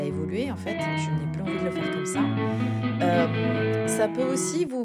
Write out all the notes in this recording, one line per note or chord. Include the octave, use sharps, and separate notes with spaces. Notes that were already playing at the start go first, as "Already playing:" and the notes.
Already playing: F#3
F#2
F#2
E4
D#3 D#4
E2
F#3 E4
E4
F#3 D#4
A2 C#4
A3
A2
B3
A2 B3
C#4
A3
A2 B3
A3
B3
E3 A3
E3
F#3